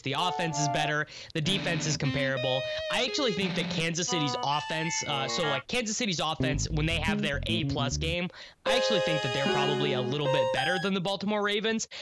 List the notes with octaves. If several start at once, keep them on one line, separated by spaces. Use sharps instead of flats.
A4 F#5
D4 F5
E2 D3
C4
D#5
G#4
F3 G3
B3 F#7
A5 E7
C7 C#7 E7
A#2
C#6 A#6
A2 G#5 D6 F6 A#6
C3
G#1
A#1
D#1
G#3
F1
A2
C#3
B2
D2
G#4 C5 D#5
G#3 F#4
C5 A#5
G5 G#6